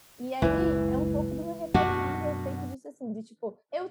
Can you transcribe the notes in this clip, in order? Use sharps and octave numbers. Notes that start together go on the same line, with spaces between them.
F#1 C#2 E3
F#2 B2 D4 F#4